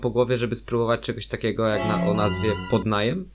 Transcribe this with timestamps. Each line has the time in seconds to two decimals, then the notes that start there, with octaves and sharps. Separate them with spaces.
1.72 F3 C#4 E5
2.14 F#2 B5 F6